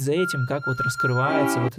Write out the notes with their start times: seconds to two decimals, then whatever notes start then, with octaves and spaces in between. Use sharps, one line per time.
0.17 F6
1.24 C#4 E4 G4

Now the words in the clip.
за этим, как вот раскрываются вот